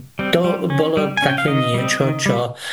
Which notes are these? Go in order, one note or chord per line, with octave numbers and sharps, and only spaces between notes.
G3 C4
G3
C#4
G3
C#4 G#5
G5
F5
D#3 D#5
G3 C4
D#3
G3